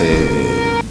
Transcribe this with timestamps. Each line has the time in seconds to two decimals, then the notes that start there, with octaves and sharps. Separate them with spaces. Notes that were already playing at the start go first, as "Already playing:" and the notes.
Already playing: E1 E2 C3 A#3 A#4
0.48 A#4